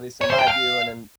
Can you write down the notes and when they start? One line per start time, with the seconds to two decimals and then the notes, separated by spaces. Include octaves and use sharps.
0.21 C#5
0.30 C5
0.39 G5
0.48 F5